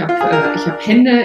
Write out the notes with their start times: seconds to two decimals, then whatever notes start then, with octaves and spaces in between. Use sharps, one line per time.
0.09 F4
0.21 G#4
0.33 A#4
0.44 D4